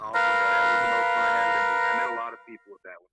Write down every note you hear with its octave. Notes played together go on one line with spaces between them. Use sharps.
A#4 B4 F5 A#5